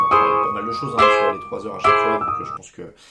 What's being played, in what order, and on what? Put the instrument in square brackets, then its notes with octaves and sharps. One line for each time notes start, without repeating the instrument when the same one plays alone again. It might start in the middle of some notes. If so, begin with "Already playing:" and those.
Already playing: [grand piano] C#6 D#6
[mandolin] E4 G#4 C5 [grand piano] D#6
[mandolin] E4 G#4 C5 [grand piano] D6
[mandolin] E4 G#4 C5 [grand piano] D6
[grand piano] E6
D#6